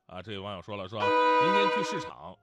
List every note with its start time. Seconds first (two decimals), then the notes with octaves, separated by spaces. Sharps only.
1.00 D#4 B4